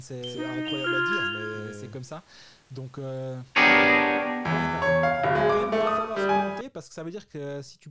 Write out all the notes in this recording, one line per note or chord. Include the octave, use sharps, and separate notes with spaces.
G7
D#4
F7 G7
F4 F6 G#6
F6 G#6 F7
B3 D4 G4 G#4 A#4 C#5
E2
C#5
F5
D1
G#3
D6
A3
D#6
G3
G#5